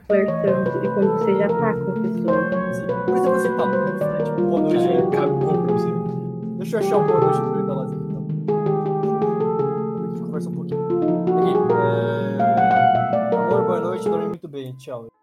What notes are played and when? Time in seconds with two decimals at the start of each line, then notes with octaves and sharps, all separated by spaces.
0.09 A3 D#5
0.28 E3 C#5
0.47 C3 C5
0.65 C3 B4
0.84 A3 B4
1.02 E3 A4
1.21 A3 A#4
1.41 F3
1.49 A#4
1.59 C#3
1.77 C#3
1.96 A3
2.14 F3
2.28 C5
2.33 A3 C#5
2.52 F#3 C#5
2.70 B2
2.89 B2 B4
3.08 A3 F#4
3.26 F#3 C5
3.45 A#3 B4
3.59 G3 B4
3.73 C5
3.82 D#3 C#5
4.01 D#3 D5
4.19 A#3 A#4
4.38 G3 F4
4.56 A3 D#4
4.71 F3 F4
4.85 F#4
4.94 C#3 G4
5.12 C#3 G#4
5.26 G#4
5.31 A3
5.41 G4
5.50 F3 G#4
5.69 A3 G#4
5.88 E3
6.06 C3
6.25 C3
6.43 A3
6.61 E3
6.80 G3 G4
6.94 D#3 G#4
7.08 A4
7.18 C3 G4
7.36 A#3
7.54 G3
7.73 D#3
7.92 D#3
8.10 G#3
8.30 D#3
8.48 G#3 G#4
8.66 D#3 G4
8.85 G#3 G4
9.03 A3 G4
9.22 F3 G#4
9.40 C#3 A4
9.59 C#3 G#4
9.78 A3
9.97 F3
10.15 A#3
10.34 F3
10.53 C#3
10.71 C#3 A4
10.90 A#3 F4
11.02 D#4
11.08 F3 E4
11.27 A#3 F#4
11.42 G3 G4
11.55 G#4
11.64 A#2
11.70 A#4
11.84 A#2
12.01 A#3
12.20 G3
12.39 A3 F5
12.57 F#3 F#5
12.71 F#5
12.76 B2 F5
12.95 B2 E5
13.13 A3 D5
13.32 F#3 A#4
13.51 B2 A4
13.69 G#3
13.89 B2
14.06 G#3 G#4